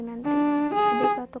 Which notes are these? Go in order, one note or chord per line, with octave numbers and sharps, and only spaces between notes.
D4
G#4